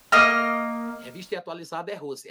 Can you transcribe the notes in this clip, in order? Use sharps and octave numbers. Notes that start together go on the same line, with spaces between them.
A#3 D#5 F6